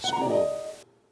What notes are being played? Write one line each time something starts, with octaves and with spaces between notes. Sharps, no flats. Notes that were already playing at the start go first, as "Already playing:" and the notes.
F#5
A#5
D5
D#5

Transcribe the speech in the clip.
school